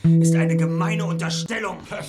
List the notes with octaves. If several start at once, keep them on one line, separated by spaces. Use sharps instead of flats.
E3